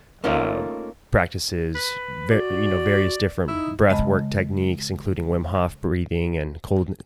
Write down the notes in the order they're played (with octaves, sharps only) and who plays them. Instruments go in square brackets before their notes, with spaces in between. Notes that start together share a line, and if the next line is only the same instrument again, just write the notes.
[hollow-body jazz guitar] A3 A#3 C#4 D#4 F4 A#4
[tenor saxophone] B4
[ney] F#4 [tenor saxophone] D5
[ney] D#4 [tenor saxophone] E4
[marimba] C#3 G#3 D#5 A5 B5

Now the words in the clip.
uh, practices ver- you know various different breath work techniques, including Wim Hof breathing and cold